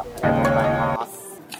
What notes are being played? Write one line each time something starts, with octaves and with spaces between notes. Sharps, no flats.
D#2 C#3 G#3 D#5
C#5
D#5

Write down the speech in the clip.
ありがとうございます。